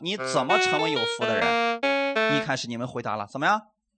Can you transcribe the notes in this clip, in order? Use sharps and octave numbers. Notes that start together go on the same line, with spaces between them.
C3
F#4
A4
A#4
A3
A#3
C#4
A3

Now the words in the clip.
你怎么成为有福的人？一开始你们回答了怎么样？